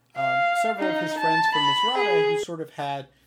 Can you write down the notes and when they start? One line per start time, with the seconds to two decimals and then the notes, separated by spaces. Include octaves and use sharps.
0.16 F5
0.79 D#4
1.18 A5
1.54 B5
1.97 G#4